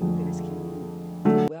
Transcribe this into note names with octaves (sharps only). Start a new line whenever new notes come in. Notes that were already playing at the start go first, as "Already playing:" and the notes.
Already playing: F2 D3 F3 G#3 A3 G#4
D3 F#3 A3